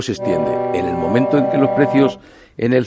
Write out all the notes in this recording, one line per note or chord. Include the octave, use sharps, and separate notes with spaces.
B2 G3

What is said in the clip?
se extiende? En el momento en que los precios en el